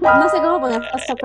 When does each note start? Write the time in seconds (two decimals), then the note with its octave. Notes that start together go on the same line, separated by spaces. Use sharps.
0.04 D#5 G5 B5 D#6 F6